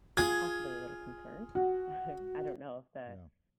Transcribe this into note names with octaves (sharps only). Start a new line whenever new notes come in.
F4 G#4 G#6
F#4